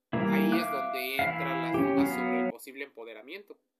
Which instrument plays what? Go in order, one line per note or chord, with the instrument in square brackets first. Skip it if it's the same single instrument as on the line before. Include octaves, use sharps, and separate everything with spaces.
[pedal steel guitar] E3 G3 A#3 E4
E5 F5 D6 F#6
E3 E4 F5
C#4 G4
F#3 B3 F5